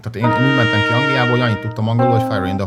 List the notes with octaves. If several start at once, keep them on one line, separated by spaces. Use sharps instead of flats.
D#4 A#4
C4